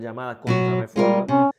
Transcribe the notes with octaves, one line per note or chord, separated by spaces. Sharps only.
B2 F#3 F#4
G3 G#3 F4 A#4
C3 C#4